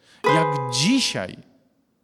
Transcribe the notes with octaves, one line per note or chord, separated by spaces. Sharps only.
G#4 B4 C5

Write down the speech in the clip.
jak dzisiaj